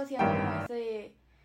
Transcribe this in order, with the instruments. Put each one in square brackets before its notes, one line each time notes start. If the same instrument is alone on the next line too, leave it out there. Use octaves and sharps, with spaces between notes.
[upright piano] A1 G2 D#3 G5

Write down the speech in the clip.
hacían como ese,